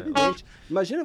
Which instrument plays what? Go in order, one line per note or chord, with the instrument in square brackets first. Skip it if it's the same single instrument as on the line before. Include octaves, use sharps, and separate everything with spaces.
[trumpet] C#4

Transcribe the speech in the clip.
evidente. Imagina